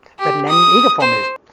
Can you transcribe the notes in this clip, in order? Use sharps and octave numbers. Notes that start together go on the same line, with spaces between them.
G4
D#6
C5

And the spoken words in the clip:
hvad den anden ikke får med.